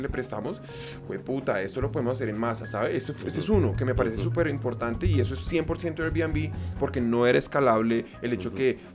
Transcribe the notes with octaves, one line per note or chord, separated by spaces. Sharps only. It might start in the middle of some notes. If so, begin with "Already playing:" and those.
C#3
A2
G2
A2
C#3
A#2
A2
G2
F2
G2
E2
F2
G2
A2
G2
G2
F2
F2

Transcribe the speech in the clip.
le prestamos. Pues puta, esto lo podemos hacer en masa, ¿sabes? Ese, ese es uno que me parece Ujú. súper importante y eso es 100% Airbnb porque no era escalable el hecho que, o